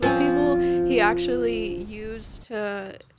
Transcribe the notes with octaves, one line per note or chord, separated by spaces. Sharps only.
F3 C4 C#4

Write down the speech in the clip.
with people, he actually used to